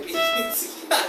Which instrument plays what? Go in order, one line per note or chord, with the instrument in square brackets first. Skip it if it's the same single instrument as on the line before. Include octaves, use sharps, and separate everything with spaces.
[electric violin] E5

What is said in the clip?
pinche-